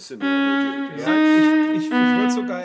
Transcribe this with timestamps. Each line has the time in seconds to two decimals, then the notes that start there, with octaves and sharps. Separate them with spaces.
0.22 C#4
1.07 D#4
1.92 B3